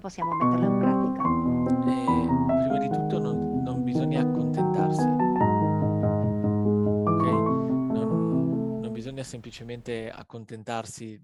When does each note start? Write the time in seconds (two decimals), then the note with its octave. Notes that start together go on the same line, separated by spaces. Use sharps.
0.22 B5
0.32 C6
0.41 B2 C#6
0.62 G3
0.83 C4
1.04 C4
1.20 C#6
1.24 E2 C6
1.46 B2
1.66 C4
1.87 C4
2.07 E2 B5
2.28 C3 A#5
2.49 C3 E5
2.70 G#3 F5
2.91 D#3 F#5
3.12 G#3
3.32 E2
3.53 C3
3.74 B3
3.95 D#3
4.15 B3
4.36 D#3
4.57 F#3 G5
4.78 D#3 G5
4.99 B3 G#5
5.19 F#3 A5
5.36 A5
5.40 G#2 A#5
5.61 D#3
5.82 G#2
6.03 G#2
6.23 G#2
6.44 G#2
6.65 G#3
6.86 G#2
7.06 E3 D6
7.20 C#6
7.27 A3
7.33 C6
7.46 C3 C#6
7.69 C3
7.90 A3
8.10 E3
8.32 C3
8.52 A3